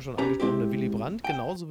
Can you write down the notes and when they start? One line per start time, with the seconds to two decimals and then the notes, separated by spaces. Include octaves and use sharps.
0.18 C#4 G4 B4 A#5
0.40 G#3 C4 E4 G4
1.24 G5